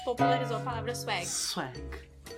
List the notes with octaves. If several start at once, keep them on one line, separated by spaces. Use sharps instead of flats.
C#3 B4 F5